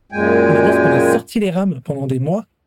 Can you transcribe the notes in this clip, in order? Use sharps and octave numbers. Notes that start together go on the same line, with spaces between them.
F#2 A#2 G#3 G5 G#5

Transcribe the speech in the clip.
je pense qu'on a sorti les rames pendant des mois